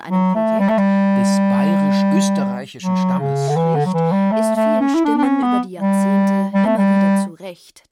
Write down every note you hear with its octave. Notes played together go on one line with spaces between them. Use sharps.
F#3
A3
G3
A3
G3
F#3
C#3
D3
E3
D3
F#3
E3
G3
A3
A3
C#4
E4
D4
D4
C#4
B3
G3
G3
A3
G3